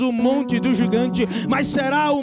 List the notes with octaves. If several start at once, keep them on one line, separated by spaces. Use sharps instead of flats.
B3
F#3
F#3
F#3
D3